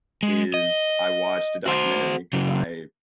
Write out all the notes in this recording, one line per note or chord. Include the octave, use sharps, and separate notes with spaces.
G#3
D#5
F#4 C5
C#3 F#3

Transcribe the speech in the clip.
is I watched a documentary because I,